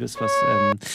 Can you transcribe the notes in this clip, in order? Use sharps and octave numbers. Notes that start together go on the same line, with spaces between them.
C#5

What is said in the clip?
ist, was ähm,